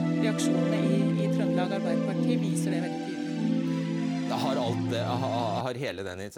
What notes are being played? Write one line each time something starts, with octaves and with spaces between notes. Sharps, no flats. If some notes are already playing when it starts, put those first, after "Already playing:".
Already playing: E3 B3 D4 E5
D5
C5
E3 A3 C4 C5
D5
E3 B3 D4
G5
E3 A3 C4 A5
B5
F5
A5
A2 F3 C4 G5
A5
B5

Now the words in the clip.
reaksjonene i, i Trøndelag Arbeiderparti viser det veldig tydelig. Har, alt, har hele den